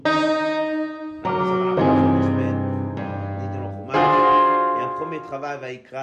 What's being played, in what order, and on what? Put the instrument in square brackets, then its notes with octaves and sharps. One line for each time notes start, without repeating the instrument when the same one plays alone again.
[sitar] D#4
[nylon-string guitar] F#3 [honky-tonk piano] A#5 D6 F6
[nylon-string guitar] G2 C3 G#4 [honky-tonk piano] E3 D#4 C5
[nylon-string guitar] G2
[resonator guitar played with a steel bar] D4 F4 F#4 G#4 C5